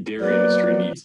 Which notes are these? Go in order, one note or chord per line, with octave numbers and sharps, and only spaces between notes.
F#3 A#3 B3 B4 D5